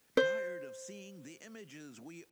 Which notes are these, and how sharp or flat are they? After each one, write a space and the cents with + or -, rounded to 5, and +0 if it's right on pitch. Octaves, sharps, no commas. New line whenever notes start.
C5 +5